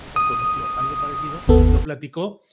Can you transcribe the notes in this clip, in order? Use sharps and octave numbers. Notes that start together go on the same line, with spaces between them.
D#6
G1 D#2 B3 A4